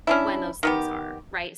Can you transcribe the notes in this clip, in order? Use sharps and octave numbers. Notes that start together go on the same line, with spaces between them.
C#4 D4 E4
D#3 B3 G4